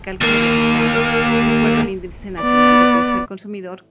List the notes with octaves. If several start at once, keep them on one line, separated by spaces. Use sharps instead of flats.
D#2 A#3
B3 D5